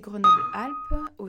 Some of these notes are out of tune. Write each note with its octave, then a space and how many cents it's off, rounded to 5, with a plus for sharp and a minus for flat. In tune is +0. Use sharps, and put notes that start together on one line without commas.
D#6 +10